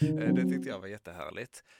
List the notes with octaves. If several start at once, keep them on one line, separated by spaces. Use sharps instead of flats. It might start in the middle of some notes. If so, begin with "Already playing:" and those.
D#3
F#3 C4